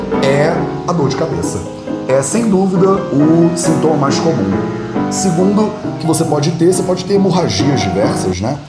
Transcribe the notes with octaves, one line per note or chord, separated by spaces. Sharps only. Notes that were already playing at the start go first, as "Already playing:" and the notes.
Already playing: F2 D3 G3 B3 D#4 A#4 C5
F2 D3 G3 B3 D#4 A4
G4
D2 C#3 E3 F#4
D2 C#3 E3 G4
G4
G#4
A#4
G#2 D#3 G#3 B3 B4
C5
G#2 D#3 G#3 B3 C5
B4
D#2 C#3 F3 A#3 D4 A#4
D#2 C#3 F3 A#3 D4 B4
C5
B1 B2 F#3 B3 D#5
D#5
B1 B2 F#3 B3 C#5
B1 A2 F3 G#3
B1 A2 F3 G#3
G2 D3 G3 B3 F#5
F#5
G2 D3 G3 B3 E5
D#5
C2 C3 D#3 E5
F5
F#5
C2 C3 D#3 F5
E1 D#2 C#3 F#3 F5
E1 D#2 C#3 F#3 F#5
E5
G#1 G#2 D#3 F#3 F5
F#5
F5
F5
G#1 G#2 D#3 F#3 F#5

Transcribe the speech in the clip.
é a dor de cabeça. É, sem dúvida, o sintoma mais comum. Segundo, que você pode ter, você pode ter hemorragias diversas, né?